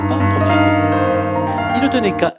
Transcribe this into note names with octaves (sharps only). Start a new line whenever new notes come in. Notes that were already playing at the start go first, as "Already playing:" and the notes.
Already playing: G2 D#4 A#5
G2
D#5
D#4 F5
D#3
C5
G2
C5
D#2 A#5
G5
F5
D#2
G5
D#3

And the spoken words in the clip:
pas, première hypothèse, il ne tenait qu'à